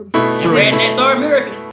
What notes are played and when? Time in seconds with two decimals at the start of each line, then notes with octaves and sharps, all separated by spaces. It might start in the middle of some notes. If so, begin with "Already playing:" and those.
0.14 B2 A3 E4
0.72 B2 A3 E4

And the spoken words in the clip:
And from- rednecks are American.